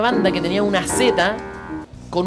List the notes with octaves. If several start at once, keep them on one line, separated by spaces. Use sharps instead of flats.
D3 F#3 A#3 C#4 F4
D#2 D#3 G3
D#3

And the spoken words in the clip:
banda que tenía una Z con